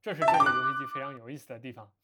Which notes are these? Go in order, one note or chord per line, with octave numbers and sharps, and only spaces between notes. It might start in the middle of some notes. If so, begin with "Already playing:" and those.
E5
A5
G5
D6
F#6